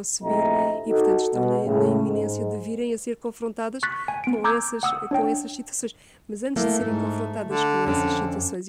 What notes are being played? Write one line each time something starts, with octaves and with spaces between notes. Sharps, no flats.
A#1 C3 A3 E4 D#5 A#5
D#4 F#4 A4
B2
A2 C#3
G#2
C#6 F#6 A6 B6
G#5
B3 D7
A#5 D6 E6 G6 G#6
F#5 D#6 E6
D4 C#5 G5
A3 A#3 E4
G#2 A3
D3
F2 D3 C#4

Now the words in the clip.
a subir e, portanto, estão na, na iminência de virem a ser confrontadas com essas, com essas situações. Mas antes de serem confrontadas com essas situações,